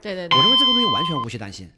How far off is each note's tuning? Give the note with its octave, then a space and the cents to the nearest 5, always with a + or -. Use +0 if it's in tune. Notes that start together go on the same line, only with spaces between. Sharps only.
C6 -20